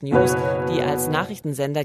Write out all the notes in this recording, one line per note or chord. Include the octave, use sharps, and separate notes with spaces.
F#1 B2 F#4 B4 C#5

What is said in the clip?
News, die als Nachrichtensender